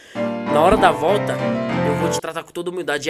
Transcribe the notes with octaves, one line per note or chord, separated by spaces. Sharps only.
A#2 G3 D4 F5
A2 G3 A#3 D4
G2 D3 A3 G5
C3 G3 C4 F5
D5
A#2 G3 C4 D5
E5
F2 C3 F3 C4 F5
E3 A3 D4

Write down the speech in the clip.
Na hora da volta, eu vou te tratar com toda humildade.